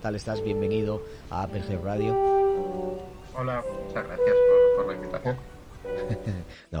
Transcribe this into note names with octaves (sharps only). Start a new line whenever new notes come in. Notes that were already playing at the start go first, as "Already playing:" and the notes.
A2 E3 G3 A4
A2 G3
G4
G2 F#3
G2 E3 G3 C5
B4
F#2 D3 F#3
G2 F#3 B4